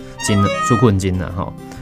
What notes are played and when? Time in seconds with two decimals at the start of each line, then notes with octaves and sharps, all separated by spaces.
0.19 A#5
0.28 E5
0.36 D#6
0.45 C#5
0.53 D#5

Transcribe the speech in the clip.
金纾困金呢，哈。